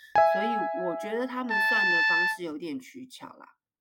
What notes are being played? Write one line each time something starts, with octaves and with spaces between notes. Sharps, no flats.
E5 G#5
A5